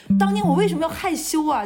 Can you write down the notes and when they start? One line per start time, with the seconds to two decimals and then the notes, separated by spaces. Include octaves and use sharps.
0.10 G3
0.44 F3